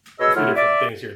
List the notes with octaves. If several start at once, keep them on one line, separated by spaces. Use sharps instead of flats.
B2 G#4 C#5 D#5 E6
A2 A3 E4 F4 F#5 F6
D5 E5